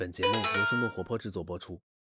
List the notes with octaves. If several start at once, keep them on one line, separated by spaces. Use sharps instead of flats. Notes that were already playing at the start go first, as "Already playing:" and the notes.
B4
G#4
A3
A#4